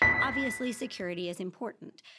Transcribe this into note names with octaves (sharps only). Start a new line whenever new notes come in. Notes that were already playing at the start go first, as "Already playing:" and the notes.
B6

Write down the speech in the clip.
Obviously, security is important.